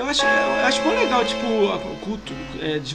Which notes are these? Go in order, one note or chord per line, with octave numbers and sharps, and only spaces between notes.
A3 E4 C5 C#5 G#5 G#6
C#3 C4